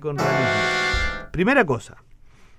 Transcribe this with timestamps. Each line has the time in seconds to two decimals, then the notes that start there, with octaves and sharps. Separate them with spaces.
0.19 G#2 E3 A3 D4 F#4 G4 F5